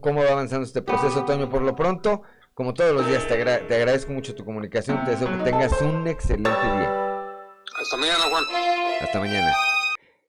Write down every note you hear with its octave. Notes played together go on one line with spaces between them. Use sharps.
B3 G4
G#3 A3 D4 E4 A#4
C3
F#3
D#4
A4
C5
G3 B4 C#5 E6 A6 E7
D#6
E6
F4
E5
G5
D#6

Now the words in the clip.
cómo va avanzando este proceso, Toño. Por lo pronto, como todos los días, te, agra- te agradezco mucho tu comunicación, te deseo que tengas un excelente día. Hasta mañana, Juan. Hasta mañana.